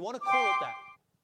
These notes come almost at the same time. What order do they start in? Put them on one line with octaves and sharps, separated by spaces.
D6 G5 C6